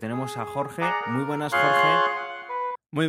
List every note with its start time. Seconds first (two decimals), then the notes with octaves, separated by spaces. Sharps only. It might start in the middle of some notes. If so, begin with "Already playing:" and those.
0.12 G#4
0.81 G#4 D5 F#5 A#5
1.02 A#4
1.52 F4 G#4 C#5 F5 C6 F#6
2.16 F#5
2.49 B4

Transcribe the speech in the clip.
tenemos a Jorge. Muy buenas, Jorge. Muy